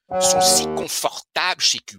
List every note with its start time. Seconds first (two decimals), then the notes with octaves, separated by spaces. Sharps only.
0.11 F#3 F#5
0.23 G5
0.36 D#2 F#5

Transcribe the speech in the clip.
sont si confortables chez QS?